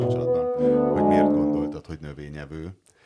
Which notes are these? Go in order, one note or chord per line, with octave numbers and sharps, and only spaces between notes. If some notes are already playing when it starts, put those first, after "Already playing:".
Already playing: E2 B2
B3
D2 D3 B3
G#3